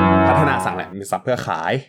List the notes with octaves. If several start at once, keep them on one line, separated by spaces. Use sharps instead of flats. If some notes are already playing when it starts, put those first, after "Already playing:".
Already playing: F#2 E3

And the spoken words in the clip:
พัฒนาสั่งแหละมีทรัพย์เพื่อขาย